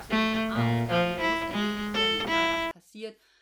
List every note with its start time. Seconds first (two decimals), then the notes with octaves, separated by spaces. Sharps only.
0.10 A3
0.54 A#2
0.90 F3
1.20 E4
1.54 G#3
1.94 A4
2.27 E4